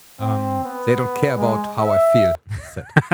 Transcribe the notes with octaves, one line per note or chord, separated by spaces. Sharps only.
C4
B3
G#3
E5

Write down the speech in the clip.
Ähm, They don't care about how I feel.